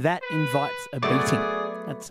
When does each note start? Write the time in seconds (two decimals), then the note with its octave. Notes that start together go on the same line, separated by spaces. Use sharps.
0.22 B4
1.03 F#3 A3 B3 G#4 D5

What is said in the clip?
that invites a beating? That's